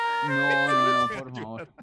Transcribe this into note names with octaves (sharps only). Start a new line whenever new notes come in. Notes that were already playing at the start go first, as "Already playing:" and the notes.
Already playing: A#4
C5
D5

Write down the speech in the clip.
No, no, no, por favor.